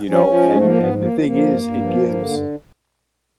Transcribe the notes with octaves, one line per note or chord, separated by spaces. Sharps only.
F3 C#4
F3
G#2 G#3
A3
F3
A#3
G#2 B3
F3
A#3
F3
A#3
F3
G2
G2
F3
G2
D3
G2